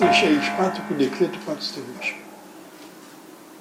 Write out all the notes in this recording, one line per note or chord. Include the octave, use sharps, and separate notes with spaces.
G#1 F5